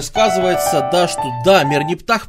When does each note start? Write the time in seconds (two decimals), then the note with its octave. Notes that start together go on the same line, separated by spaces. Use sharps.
0.16 F#5
0.28 E5
0.41 F#5
0.54 D5
0.66 G5
1.18 A5
1.64 A5
1.69 G5